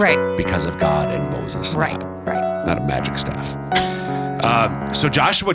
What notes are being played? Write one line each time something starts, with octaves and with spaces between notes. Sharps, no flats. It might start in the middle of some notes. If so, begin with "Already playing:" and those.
F#2 B4
F#2
F#3 E5
D3
F#2
F#2
F#3 E5
F#5
E5
D3
C#2
C#2
F#3 F#5
C#3
C#2
C#2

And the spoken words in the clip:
Right. Because of God and Moses, Right. not- Right. It's not a magic staff. Um, so Joshua